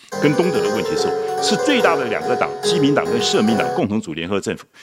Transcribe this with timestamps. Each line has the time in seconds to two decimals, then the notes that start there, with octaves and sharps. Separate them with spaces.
0.12 G2 D#3 G3 C5
0.23 B4
0.33 G4
0.43 G#4
0.54 G2 D#3 G3 G#4
0.64 C5
0.75 A#4
0.85 A4
0.97 F#2 C#3 F#3
1.28 F#4
1.38 F#2 C#3 F#3 G4
1.48 B4
1.59 C5
1.70 B4
1.80 F#2 C#3 F#3 A#4
2.22 F#2 C#3 F#3
2.63 G2 D#3 G#3 G#4
3.06 G2 D#3 G#3
3.20 F#4
3.34 G4
3.47 E2 C3 E3 F#4
3.58 F#4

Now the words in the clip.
跟东德的问题的时候，是最大的两个党，基民党跟社民党共同组联合政府。